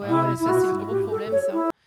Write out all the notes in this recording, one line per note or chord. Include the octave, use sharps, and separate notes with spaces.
E4
E4
F#4
G4
A4
C#5
E4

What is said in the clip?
ouais, oui, ouais, c'est ça c'est le gros merde, problème, ça.